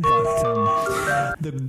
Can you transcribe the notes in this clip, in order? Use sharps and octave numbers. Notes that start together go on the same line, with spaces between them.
A#4 C#6
E5 G5
A#4 D6
C#6
E5 G5 C#6
D6
G4 F6
E6
D5 F5 G6
F6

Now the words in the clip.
But um, the